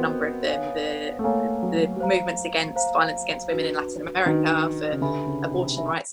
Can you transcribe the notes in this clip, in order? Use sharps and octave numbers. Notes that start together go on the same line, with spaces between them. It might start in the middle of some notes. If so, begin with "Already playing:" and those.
Already playing: B3 C4 F#4 A#4 D#5 G5
C#5 F5 G#5
A3
A#3 C#5 F5 G#5
F#3
C5 F5 A#5
C5 F5 A#5
D4 F#4 B4
D#3 D4 F#4 B4
C#3
D3 G4 B4 E5 G#5 B5
C#3
C3
E5 G#5 B5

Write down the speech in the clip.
number of them. The the movements against violence against women in Latin America for abortion rights